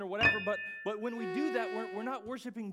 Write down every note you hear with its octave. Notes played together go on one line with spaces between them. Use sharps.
A6 D#7 F7
F#4